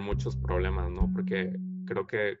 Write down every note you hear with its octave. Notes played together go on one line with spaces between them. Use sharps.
C2
F#3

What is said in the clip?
muchos problemas, ¿no? Porque creo que